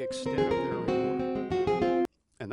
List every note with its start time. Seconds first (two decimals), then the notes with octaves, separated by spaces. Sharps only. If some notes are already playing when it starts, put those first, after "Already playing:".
Already playing: C5
0.11 C4
0.26 C4 A#4
0.38 F3 G#4
0.51 A#4
0.57 C#4
0.72 G#3
0.88 C4 F#4
1.04 G#3
1.19 C4
1.35 G#3
1.50 F3 F#4
1.67 C4 G#4
1.82 C4 F4